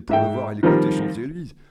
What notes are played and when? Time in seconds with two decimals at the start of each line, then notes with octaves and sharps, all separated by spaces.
0.09 G#2 E5 G5
0.63 D#3 F3 G3 C4 F4 A#4